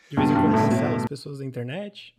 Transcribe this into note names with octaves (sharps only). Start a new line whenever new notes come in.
G2 B2
G2
A3
A2
B2